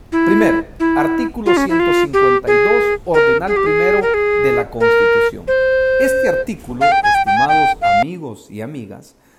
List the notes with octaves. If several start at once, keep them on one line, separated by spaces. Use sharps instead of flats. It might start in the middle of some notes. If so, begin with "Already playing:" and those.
E4
E4
F4
C#4
E4
F4
G4
G#4
A#4
G#4
G4
G#4
A#4
G#4
A#4
C5
F5
G5
G#5
G5
G5
G#5
G5
F5